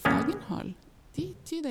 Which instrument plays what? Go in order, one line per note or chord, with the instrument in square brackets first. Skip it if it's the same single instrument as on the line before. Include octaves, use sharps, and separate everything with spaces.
[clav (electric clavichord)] E2 A2 C#3 A#3 B3 C#4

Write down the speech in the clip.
faginnhold, de tyder